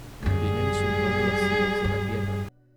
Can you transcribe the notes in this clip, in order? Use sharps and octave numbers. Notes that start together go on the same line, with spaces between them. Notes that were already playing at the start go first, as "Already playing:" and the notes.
G1 F#2 G3 G#4
G2